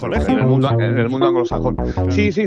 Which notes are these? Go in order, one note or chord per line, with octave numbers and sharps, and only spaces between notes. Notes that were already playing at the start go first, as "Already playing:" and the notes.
D2
C4
C3
A#2
F4
E1
B1
F#2